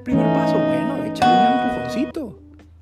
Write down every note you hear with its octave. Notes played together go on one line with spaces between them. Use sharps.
E3 A3 C#4 D#4
A#3 B3 F#4 D#5